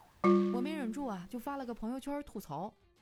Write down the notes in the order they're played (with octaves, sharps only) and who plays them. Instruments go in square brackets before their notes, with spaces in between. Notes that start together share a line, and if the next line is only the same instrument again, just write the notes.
[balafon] G3 F4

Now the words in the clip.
我没忍住啊，就发了个朋友圈吐槽。